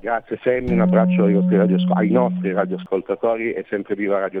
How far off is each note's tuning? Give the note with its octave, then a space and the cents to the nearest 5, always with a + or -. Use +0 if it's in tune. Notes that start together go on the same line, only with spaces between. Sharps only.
F#3 -40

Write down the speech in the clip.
gra- grazie Sammy, un abbraccio ai nostri, radioasco- ai nostri radioascoltatori e sempre viva Radio